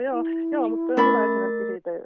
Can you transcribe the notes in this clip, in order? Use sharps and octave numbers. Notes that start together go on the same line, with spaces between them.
E4
A3 C#4 A#4 E5 B5 A6